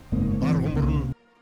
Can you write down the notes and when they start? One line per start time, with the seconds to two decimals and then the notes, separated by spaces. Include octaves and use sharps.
0.12 F#1 G#2 A#3 C4
0.41 E3 C4
0.54 G#1
0.73 C2 C#3 A#3
0.95 C3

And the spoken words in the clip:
Бар ғұмырын